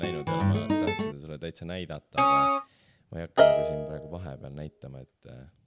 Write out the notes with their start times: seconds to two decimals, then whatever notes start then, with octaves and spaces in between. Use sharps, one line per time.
0.03 F#4
0.27 E3
0.40 G2
0.54 A3
0.70 D#4
0.87 A4
0.99 A3
2.18 C#4 D#6
3.37 G#4 A#4 D#5 E5